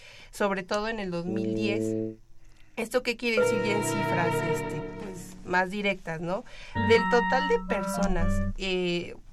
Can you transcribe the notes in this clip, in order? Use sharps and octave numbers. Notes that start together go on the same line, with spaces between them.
A2
A#2 D3 F#3 E4 A#4 B4
G2 A3 A#3 A#5
F#3 E6
G3
F#3 F5
F#2 G3 D5